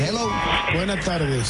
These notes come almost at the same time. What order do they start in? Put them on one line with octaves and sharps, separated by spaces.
D6 B5 C#6 G#5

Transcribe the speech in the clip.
Hello. Buenas tardes.